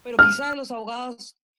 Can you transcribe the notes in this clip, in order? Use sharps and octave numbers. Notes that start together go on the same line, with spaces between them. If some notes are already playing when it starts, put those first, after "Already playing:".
F6